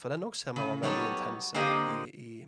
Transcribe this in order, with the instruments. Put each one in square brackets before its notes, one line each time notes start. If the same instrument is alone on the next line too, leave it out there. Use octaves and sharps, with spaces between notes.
[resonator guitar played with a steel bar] C#3
F#3 G3 B3 D#4 A4 C#5
D3 A#3 C4 G4 D#5